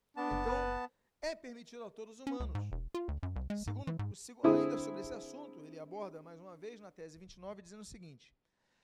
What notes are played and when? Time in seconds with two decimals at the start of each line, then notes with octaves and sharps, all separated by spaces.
0.17 B3 D4 A5
0.31 F#1
0.48 B4
2.27 C#4
2.40 C#2
2.55 G#2
2.72 E1
2.94 F4
3.08 D2
3.23 F#2
3.36 C2
3.50 G#3
3.67 G#2
3.87 E3
3.99 G#2
4.43 D3 C4 E4 G#4 D#6